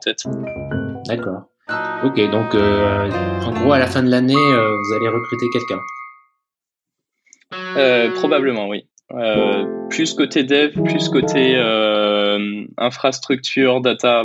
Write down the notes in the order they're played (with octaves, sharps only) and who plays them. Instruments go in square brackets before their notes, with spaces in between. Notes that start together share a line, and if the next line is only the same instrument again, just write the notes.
[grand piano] C3 G#3 A3 E4
D#5 D7
C#2
F1 G#2 A3 A#3 C4 F#6
B4 F#5
A#2 B4 F6
[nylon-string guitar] A#2 F#3 [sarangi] D#4 [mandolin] A5 E6 F#6
[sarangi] D#4
[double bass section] E2 G2 [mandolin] E4 E5
[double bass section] F#2 E3 [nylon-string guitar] F#3 F4 [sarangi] C5 [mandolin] D5 D#5
[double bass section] F#2 [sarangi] A3 [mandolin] D4 C#5
[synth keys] C#6 D#6 C7 C#7
[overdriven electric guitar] F#3
[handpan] A3 C4 F4 G4 A4 C5
D#3 F3 F#3 D#4 E4 G#4
D#4 A4 F5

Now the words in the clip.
tête. D'accord. Ok, donc en gros, à la fin de l'année, vous allez recruter quelqu'un? Probablement, oui. Euh, plus côté dev, plus côté euh, infrastructure, data.